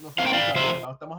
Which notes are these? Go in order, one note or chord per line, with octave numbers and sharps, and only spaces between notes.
A3 C4 F5
G5
D5 F5
F3 C5 E5